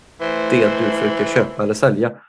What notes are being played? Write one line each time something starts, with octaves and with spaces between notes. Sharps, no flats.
E3 A3 C5